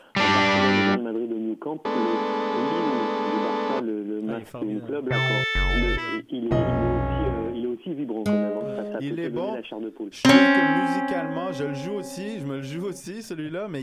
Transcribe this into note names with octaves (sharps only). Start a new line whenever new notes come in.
G3 D4
G#3 A3 B3 D4 A4
C3 A4
F#1
E4
F1 B1 C#4 D#5
G#3
C4 C#4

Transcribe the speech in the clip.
un Barcelone-Real Madrid au New Camp. Le l'hymne du Barça, le, le Ah, masque du club là, quand Il est le, il est il est aussi euh, il est aussi vibrant quand même. Hein. Ça, ça Il peut est bon. la chair de poule. Je trouve que musicalement, je le joue aussi, je me le joue aussi celui-là, mais